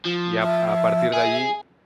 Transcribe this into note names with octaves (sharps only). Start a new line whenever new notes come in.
F3
E5
G#4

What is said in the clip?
y a, a partir de ahí